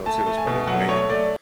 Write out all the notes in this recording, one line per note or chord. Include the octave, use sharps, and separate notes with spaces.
A3 A5
A3
G#5
B2
F#3 F#5
A3 C#5
A3 D5